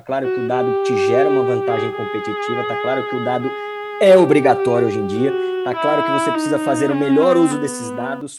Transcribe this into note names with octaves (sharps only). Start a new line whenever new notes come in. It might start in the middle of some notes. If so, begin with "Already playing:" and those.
F#4
G4
G#4
G#4
G#4
G4
F#4
E4
D#4
C#4
C4
B3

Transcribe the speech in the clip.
claro que o dado te gera uma vantagem competitiva. Tá claro que o dado é obrigatório hoje em dia. Tá claro que você precisa fazer o melhor uso desses dados